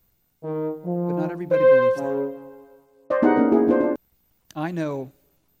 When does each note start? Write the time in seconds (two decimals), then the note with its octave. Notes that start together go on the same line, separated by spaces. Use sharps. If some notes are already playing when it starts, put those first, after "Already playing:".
0.44 D#3
0.85 F3
1.52 C5
1.97 C#3
3.10 C5 D5 D#5
3.22 B3 D#4 E4 G4 G#4 F#5
3.36 A#3 C#4 A#4
3.52 A#3 E4 F#4 G#4
3.67 B3 D4 F4 C5
3.80 D4 F4